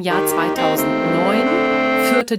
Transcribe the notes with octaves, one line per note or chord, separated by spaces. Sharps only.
D#3 D#4 G4
D#2 D#4 G4
D#2 C4 D#4
D#3 A3 C4
G2
D3
D3
D3
D3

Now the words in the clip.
Jahr 2009 führte